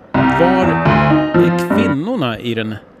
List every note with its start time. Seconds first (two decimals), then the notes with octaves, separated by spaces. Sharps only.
0.14 C2
0.62 E2
0.85 D2
1.10 D#4
1.34 F3
1.70 G2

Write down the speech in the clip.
var är kvinnorna i den